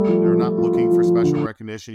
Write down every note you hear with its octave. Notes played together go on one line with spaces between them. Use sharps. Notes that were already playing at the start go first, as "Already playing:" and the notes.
Already playing: G3 A3
F3
F3
F3
F4
F4
F3
F3
D3